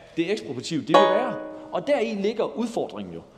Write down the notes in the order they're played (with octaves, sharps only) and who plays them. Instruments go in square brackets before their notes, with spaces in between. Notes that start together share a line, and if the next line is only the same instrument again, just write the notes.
[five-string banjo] D#4 G#4 B4 C#5